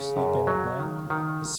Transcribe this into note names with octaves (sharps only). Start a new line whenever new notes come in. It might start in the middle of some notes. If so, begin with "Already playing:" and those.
Already playing: C#3
F#2
F#3
D#3
D#3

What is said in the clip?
sleep in at night, is